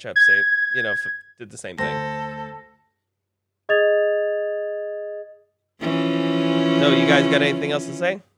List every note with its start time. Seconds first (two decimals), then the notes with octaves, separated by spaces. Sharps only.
0.16 G#6
1.78 D2 A4 C5 A#6
3.69 G#4 D#5 D#6 G#6 A6 F7
5.81 E3 F3 C#4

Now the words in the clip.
Trap saved, you know, f- did the same thing. So, you guys got anything else to say?